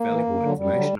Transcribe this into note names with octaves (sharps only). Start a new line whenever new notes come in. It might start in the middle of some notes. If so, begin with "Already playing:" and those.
Already playing: A#3
E3
F#2
D3 F#3
F#2 G3
D3 F#3